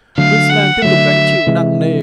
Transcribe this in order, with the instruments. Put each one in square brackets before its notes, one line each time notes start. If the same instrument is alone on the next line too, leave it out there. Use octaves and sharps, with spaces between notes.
[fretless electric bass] D3 F#3 A3 [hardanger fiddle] F5
[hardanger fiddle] F#5
[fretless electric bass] D3 F#3 A3 [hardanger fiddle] E5
[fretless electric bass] C3 E3 G#3